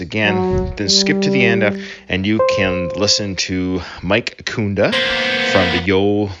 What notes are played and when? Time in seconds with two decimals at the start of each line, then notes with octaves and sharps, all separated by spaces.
0.24 F#3
0.83 G3
2.39 C5
4.92 A#3 B3 C5